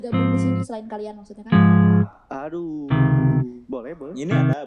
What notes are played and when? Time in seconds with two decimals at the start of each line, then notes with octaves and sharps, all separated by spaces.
0.12 G#2 F3 C4
1.52 G#2 F3 G#3
2.90 C#2 C3 D#3
4.31 C3 D#3